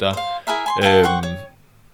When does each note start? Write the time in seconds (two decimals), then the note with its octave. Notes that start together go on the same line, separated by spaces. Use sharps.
0.13 C5 F5
0.47 E4 G#4 A#4 E5
0.66 G#5 B5 C6
0.81 G4 E5 F5 A5
1.03 C5 F#5 G5 C#6
1.23 C#5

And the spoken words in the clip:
der. Øhm,